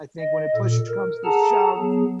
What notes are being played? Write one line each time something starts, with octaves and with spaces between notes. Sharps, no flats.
D#5
A#2 A4
A#4
G#4 A4 F#5 A5 A#5
F#3 B3 G#4